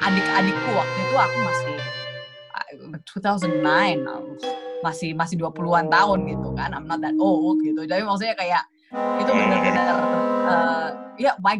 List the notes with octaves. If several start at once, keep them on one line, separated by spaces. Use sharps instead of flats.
D#3 D#4 G4 A#4
B2 C5
D5
D#4 C5 C#5
G4 C5
B4 G5
D#3
C2
D#4
G#3 B3 C4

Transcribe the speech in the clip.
adik-adikku waktu itu aku masih 2009 masih masih 20-an tahun gitu kan. I'm not that old gitu. Jadi maksudnya kayak itu Ah, benar-benar eh, ya my